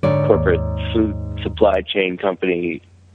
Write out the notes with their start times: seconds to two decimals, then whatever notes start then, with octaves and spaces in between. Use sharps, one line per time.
0.03 G#2 D3 C#5 D5
0.34 D#2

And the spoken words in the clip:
corporate food supply chain company